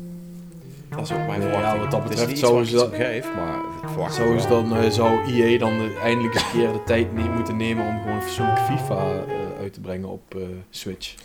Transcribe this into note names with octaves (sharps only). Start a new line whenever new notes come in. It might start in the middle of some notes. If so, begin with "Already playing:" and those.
Already playing: F3
E3
C3
C#3
D3
D3
D#3
D#3 F4
D3 E4
C#3
D3
D#3
D3
D#4
E4
E3
D#3
D#3
D3 F#4
C#3
G2 G4
G#2
G2 G#4
A4
C5
B4
A#4
F#2 G#4
F2
F#2
F2 E4
F4
F#4
A2 G4
B2
C3
C#3
D3 G#4
G#4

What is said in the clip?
Dat is ook mijn Nee, ja, verwachting. wat dat Het is betreft ik zou ze om geef, maar het verwacht Zo ik is dan, eh, zou EA dan eh, eindelijk eens een keer de tijd ne- moeten nemen om gewoon een fatsoenlijke FIFA eh, uit te brengen op eh, Switch.